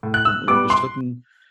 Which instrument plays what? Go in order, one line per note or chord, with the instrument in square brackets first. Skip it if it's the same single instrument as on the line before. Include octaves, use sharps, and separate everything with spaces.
[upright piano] A2
F#6
E6
G3 B3 D6
C6